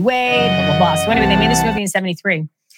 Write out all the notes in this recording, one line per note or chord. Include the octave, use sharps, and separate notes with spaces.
F#2 C#3 E3 D#5 F#5
C2 C3 E3 F#5 A5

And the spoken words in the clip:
Wade, blah blah blah. So anyway, they made this movie in 73,